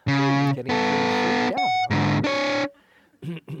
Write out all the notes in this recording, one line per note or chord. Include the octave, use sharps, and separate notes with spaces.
C#3
B3 A4
F#5
G#2 D3
D4 C#5